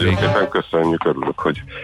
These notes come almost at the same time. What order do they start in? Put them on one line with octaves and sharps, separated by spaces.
F3 G3 C#3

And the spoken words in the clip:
Nagyon szépen köszönjük, örülök, hogy,